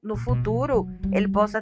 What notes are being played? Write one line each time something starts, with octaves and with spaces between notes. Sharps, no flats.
A#2
B2
F3
F#3
G3
G#3